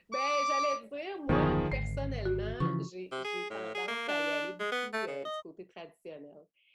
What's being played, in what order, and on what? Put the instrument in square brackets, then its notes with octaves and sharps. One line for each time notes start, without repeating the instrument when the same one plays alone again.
[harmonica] D6
[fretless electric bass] D#1 F#2 B3 [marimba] D3 C#6 [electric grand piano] D#3 F3 G#4
[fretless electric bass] G#1 [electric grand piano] C7
[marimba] F#4
[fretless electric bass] C#3 E3 F3 [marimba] C#6
[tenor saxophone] C3
G#4
A2
G#4
A#3
D4
G#3
B3
A3
C#3
D#5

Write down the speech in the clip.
Ben, j'allais dire, moi, personnellement, j'ai tendance à y aller beaucoup euh, du côté traditionnel.